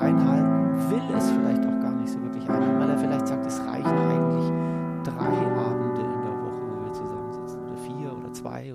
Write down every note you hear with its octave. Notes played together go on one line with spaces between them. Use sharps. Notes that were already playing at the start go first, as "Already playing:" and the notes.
Already playing: A2 E3 A3 C4 E4
F#3 A3 C4
A2 G3 C4 E4
E3 G3 B3 E4
B2 G3 D4